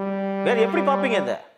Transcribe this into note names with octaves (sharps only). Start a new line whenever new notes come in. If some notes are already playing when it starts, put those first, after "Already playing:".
Already playing: G3